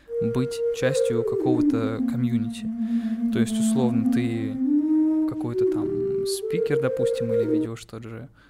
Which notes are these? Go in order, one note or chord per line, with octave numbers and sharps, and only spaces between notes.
A#4
C5
A#4
A4
G4
D#4
D4
C4
C4
A#3
A3
A#3
A3
A#3
A3
A#3
A3
A3
A#3
C4
A#3
C4
D4
D#4
F#4
D#4
G4
A4
A#4
A#4
C5
A#4
C5
A#4
D#4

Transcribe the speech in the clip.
быть частью какого-то комьюнити. То есть, условно, ты какой-то там спикер, допустим, или ведешь тот же